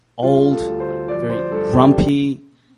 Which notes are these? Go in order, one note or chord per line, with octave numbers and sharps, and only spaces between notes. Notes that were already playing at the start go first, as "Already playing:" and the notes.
G3 F4
A4
D2
C5
F3 D5
C5
G2 A4
G4